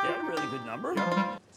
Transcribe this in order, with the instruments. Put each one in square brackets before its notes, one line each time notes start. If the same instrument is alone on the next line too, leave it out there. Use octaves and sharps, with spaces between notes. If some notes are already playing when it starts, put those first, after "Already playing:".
Already playing: [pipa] G4
[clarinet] F4
D#4
[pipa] G4
[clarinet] G3 [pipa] F4
[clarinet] F3
[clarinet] G3 [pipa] F4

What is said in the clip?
They yep. had a really good number. Yep.